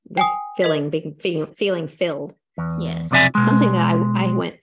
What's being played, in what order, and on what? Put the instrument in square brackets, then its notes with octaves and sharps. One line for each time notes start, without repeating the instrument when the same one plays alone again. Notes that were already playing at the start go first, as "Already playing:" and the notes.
[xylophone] G5 G#5 D#6
A#4 D#5 B6
[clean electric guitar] E2
B1 F2 C3 D5 E5 G#5
B2 G#3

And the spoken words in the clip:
the feeling being feeling, feeling filled. Yes. Something Mhm. that I, I went